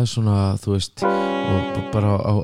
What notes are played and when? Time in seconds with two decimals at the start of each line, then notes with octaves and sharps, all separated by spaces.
1.02 G3 C#4 F4 B4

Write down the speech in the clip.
er svona þú veist bara á